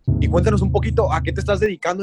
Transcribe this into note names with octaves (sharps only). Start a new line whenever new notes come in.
D#2 G#2 C3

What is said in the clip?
y cuéntanos un poquito, ¿a qué te estás dedicando